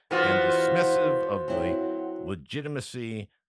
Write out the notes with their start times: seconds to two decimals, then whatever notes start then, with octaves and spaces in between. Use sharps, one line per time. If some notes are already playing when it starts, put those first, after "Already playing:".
0.11 E2 E3 B3 F4 F#4 C5
1.48 F#3 C4 E4